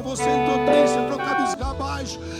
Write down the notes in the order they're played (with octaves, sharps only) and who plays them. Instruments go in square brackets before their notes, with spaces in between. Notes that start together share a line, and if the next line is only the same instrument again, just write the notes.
[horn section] B3 A4
[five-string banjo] G4 D5
[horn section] F#4 G5